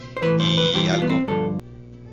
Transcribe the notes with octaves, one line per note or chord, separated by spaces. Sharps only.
C5
A2 E3 B4
C5
B4
G2 E3 G4
F4
B3
C4
G2 D3 F3 A4